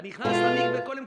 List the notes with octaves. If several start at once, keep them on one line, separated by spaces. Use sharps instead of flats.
B2 G#3 B3 E4 F4 A4